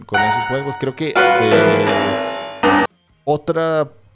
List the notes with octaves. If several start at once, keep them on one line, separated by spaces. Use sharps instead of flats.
F#5 A#5
F4 F#4 B4
E3 F3 A#3
G#1
C#2 G2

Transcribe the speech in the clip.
con esos juegos. Creo que de otra